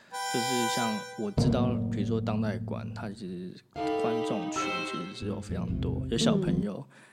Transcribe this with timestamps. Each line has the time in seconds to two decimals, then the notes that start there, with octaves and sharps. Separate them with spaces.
0.13 B4 G5
1.37 F#1 A2 A#3 B3
3.76 D#4 G4 A4 F5 B5
4.56 F#4 G4 C5 E6
5.22 G#2
5.49 F2 A#2 F3
5.69 A1 E2 G#2 C3
6.17 D#3 F#3
6.46 E1 D#3 B3 C4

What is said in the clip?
就是像我知道，比如说当代馆，它其实观众群其实是有非常多，有小朋友，